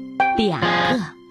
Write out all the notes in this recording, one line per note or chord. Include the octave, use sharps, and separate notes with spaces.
G5
F3 G#4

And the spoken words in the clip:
两个。